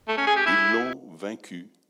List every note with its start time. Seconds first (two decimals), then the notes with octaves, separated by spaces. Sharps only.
0.08 A3
0.18 C#4
0.27 G#4
0.37 G4
0.46 E4